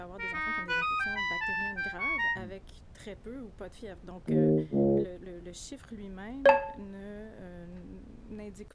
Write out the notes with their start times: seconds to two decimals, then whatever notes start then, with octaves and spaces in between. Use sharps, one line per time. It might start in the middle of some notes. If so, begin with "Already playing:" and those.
0.19 A#4
0.34 D#4
0.69 B4
0.82 D#6
1.00 G5
1.16 B5
1.41 A5
1.77 G5
2.00 C#6
2.18 A#5
4.28 D#2
4.71 C#2
6.46 C#5 A5